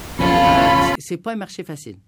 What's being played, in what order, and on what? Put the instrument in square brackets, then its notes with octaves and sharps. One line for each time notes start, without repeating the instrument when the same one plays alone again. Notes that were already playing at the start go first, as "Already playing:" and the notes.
[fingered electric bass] F#1 B1 F2 [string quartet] C#4 F4 A4 [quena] B5